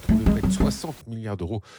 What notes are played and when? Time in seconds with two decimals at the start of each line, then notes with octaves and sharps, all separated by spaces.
0.09 A3
0.26 G#3
0.43 F#3
0.60 G#3